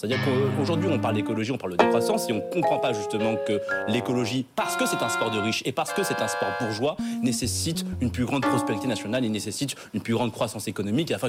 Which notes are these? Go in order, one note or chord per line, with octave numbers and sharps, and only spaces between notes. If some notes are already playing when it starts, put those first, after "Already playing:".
G#2 C3
D4
F3 A#3 A#4 C5
G#4 E5 G#5
C#5
G2 F6 G#6
F#3 F4 F5
B4 C5 D5 F5 G#5
A#3
F#2
F#3
F2
C#4 D4 F4